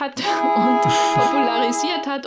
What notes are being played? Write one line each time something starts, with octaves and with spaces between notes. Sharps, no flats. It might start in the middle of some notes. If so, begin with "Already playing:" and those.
E4 G#4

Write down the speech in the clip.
hat und popularisiert hat.